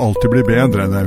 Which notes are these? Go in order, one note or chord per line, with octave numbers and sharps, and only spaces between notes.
E2 B4
E3 B3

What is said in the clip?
alltid bli bedre. Det er